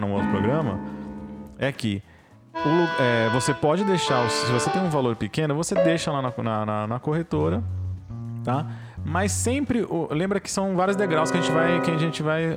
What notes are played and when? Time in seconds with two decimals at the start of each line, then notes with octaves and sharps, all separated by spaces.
0.16 D2 G#3 C4 D#4 A5 F#6
2.56 E4 B4
3.80 A4
4.07 A3 D4 C6
4.66 F#4 G4
5.76 C#5 E5
7.34 F#2
8.10 A#2
8.97 F#2
10.87 C3 F#3 C4 G4 B4 D#5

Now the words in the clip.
num outro programa, é que o, é, você pode deixar, se você tem um valor pequeno, você deixa lá na, na, na corretora, tá? Mas sempre, lembra que são vários degraus que a gente vai, que a gente vai,